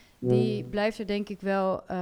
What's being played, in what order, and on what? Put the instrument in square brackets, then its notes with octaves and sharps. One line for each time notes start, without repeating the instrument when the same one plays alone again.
[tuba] B2